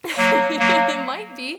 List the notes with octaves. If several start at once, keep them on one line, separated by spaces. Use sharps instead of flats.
F#3 A#3
F#3 A#3